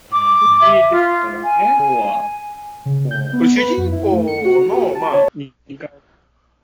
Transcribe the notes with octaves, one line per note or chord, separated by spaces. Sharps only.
D6
E5
F4
G#5
C#3
G6
B3
B4
F#2
E4
A3
C#7
F#4
G4
A5
C#5